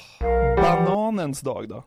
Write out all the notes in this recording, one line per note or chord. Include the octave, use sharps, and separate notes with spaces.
B1 A#4 F5
E3 G3 F#5